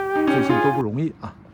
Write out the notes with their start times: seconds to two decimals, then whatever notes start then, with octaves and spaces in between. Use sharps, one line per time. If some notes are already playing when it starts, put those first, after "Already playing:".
Already playing: G4
0.16 D#4
0.27 C#4
0.38 C#4
0.50 F4 G#4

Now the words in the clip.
最近都不容易啊，